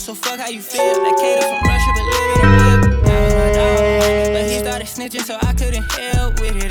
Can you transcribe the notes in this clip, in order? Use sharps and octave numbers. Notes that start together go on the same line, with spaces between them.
F#4 G4 C#5 A5
G#5
D#2 C6 B6
A#4 B4
G2 E6 G6 A#6
C2 G#2 G#3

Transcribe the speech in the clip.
So fuck how you feel. That cater from Russia but live in a whip. That was my dog, but he started snitching so I couldn't help with it.